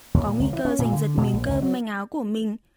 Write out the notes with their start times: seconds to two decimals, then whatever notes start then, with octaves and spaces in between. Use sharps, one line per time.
0.14 D#2
0.26 A#2
0.39 C#2
0.53 E3
0.65 C#4
0.79 A#2
0.93 D3
1.17 B2
1.33 A#1
1.49 C#2
1.62 F#3